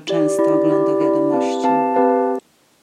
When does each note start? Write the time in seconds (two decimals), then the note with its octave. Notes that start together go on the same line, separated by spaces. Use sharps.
0.07 E4 G4 D5
0.39 E4 G4 D5
0.71 E4 G4 D5
1.01 E4 G4 D5
1.32 C4 G4 B4 F5 A5
1.64 C4 G4 B4 F5 A5
1.94 C4 G4 B4 F5 A5